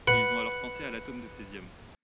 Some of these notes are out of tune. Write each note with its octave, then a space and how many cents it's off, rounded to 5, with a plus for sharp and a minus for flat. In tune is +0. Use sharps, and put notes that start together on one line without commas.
B4 +0 F#5 +0